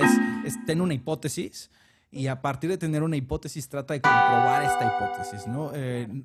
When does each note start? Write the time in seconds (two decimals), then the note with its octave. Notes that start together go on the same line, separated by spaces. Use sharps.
0.01 A3 B3 C#4 F4
4.04 B3 G4 F#5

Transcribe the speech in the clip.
Es, es tener una hipótesis y a partir de tener una hipótesis trata de comprobar esta hipótesis, ¿no? Eh,